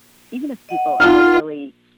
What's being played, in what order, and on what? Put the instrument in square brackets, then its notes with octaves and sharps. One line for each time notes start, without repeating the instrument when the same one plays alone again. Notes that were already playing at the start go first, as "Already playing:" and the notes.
[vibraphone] D#5 F#5
[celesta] D#4 [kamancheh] F4 [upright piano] F6